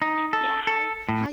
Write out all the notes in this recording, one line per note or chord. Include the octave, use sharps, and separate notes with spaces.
D#4
A4
A4
A2